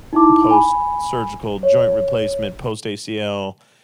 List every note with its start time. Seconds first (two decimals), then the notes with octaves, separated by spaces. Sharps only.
0.13 D#4 E4 A5 D6
0.51 G#5 B5
1.63 C#5